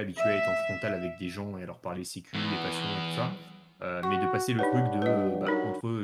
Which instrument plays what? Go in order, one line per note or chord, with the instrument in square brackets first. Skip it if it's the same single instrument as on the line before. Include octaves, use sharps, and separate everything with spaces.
[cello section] E5
[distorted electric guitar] E2 E3
[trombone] F#4 [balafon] C#6
[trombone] D4 [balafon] D#4 B4 [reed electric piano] G4 C#5 F#5
[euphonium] G2 [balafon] B4 D#5
[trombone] F#3 [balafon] D4 D#4 A#4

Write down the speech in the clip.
habitué à être en frontal avec des gens et à leur parler sécu et passion et tout ça. Euh, mais de passer le truc de bah, entre